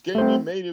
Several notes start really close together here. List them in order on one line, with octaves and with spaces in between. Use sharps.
A3 C5 C4